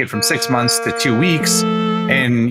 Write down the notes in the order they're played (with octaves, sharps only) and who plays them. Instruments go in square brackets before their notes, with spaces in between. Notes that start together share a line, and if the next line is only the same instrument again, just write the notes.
[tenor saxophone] A#3
[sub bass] F3 [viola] A3 A4